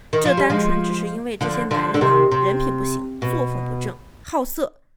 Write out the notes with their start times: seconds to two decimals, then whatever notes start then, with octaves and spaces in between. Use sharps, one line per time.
0.13 D#3
0.25 F3
0.37 G3
0.50 F3 G#3
1.41 D3 F3
1.71 D3 F3
1.94 D3
2.01 C3 D#3
2.31 C3
3.22 B2